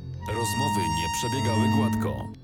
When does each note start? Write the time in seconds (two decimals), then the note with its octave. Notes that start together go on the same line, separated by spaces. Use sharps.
0.23 G#2 A#5
1.28 G#2 A3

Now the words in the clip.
Rozmowy nie przebiegały gładko.